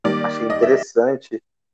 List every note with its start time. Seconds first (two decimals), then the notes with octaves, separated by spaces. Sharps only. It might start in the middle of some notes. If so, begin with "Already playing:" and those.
0.04 D#3 G3 A#3 D5
0.50 D#5
0.62 E5